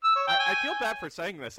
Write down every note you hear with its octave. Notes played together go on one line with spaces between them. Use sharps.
E6
C#5
G5
G#5